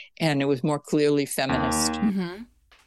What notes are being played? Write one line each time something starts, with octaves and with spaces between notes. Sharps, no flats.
D#2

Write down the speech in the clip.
and it was more clearly feminist Mm-hmm.